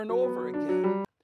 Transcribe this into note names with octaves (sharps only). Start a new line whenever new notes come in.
F#3
B3
F#3
D4
F#3
G3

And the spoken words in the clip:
and over again.